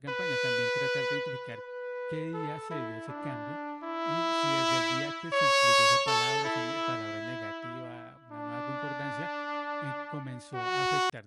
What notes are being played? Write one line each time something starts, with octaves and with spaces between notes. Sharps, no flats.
B4
B4
A4
E4
D4
E4
C#5
A4
E4
D4
F#4